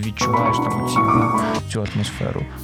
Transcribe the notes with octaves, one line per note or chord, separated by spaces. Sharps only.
B2 C#6
B5
D4
C#6
D4
B2
A2 C#6
D6
D4
C#6
A3 B5